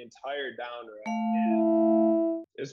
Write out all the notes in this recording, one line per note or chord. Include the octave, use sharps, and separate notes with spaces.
A3 F5
E4